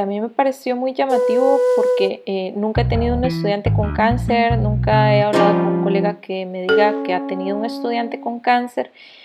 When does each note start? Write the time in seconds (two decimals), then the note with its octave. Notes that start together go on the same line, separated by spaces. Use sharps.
1.10 B4
2.76 B1
2.94 D1
3.24 E3
3.66 G#1
3.82 D2
3.98 G#3
4.11 A#1
4.28 A3
4.50 B1
4.92 C3
5.33 F3 G3 C4 C#4 D#4 F4
6.69 C#4 A4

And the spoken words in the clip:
A mí me pareció muy llamativo porque eh, nunca he tenido un estudiante con cáncer, nunca he hablado con un colega que me diga que ha tenido un estudiante con cáncer